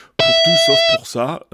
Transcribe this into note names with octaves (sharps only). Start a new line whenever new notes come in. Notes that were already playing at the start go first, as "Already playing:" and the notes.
E5